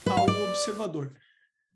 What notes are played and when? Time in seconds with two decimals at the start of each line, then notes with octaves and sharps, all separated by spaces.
0.06 B4
0.17 F5
0.28 D5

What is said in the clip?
ao observador.